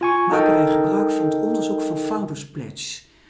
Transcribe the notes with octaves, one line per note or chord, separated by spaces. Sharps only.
F4 G#5 C#6
D#4 A4 A#4 D#5 G5